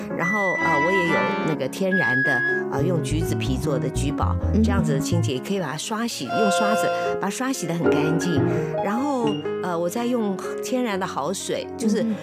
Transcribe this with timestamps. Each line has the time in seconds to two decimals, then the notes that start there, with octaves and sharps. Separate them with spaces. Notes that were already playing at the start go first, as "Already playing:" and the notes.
0.21 B6
0.57 E4 B5
1.06 G3 D4
1.91 G#6
2.79 C3
3.11 A1
3.29 A2
3.47 C2
3.64 D#3
3.95 A#1
4.10 C#4
4.22 F2
4.43 E2
4.78 D#3
5.00 C#4
5.12 A2
6.28 C5 F5
7.84 F#1 D4 F#4 G#4 A#4 F6
8.21 F3 G#6
8.36 B1 F3
8.54 D#3
8.78 G#5
9.24 D3 F7